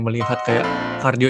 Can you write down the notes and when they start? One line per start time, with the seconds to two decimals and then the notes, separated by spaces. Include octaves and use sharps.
0.20 D#5 F#5 C6 E6
0.48 F3 D4 D#4 A4 C5 G5
0.63 A#1 C4 F4 F5 B5 A6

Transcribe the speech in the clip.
melihat kayak kardio